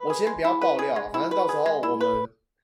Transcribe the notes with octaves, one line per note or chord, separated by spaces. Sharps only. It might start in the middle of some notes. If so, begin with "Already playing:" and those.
Already playing: B4
G#4
G#3
E4
B4
G#4
G#3
E4
B4
G#4
G#3
E4
B4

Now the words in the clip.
我先不要爆料了，反正到时候我们